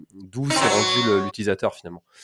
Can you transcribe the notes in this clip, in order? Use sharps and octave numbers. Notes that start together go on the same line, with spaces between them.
D#4
C4
F#3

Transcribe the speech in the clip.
d'où s'est rendu l'utilisateur finalement.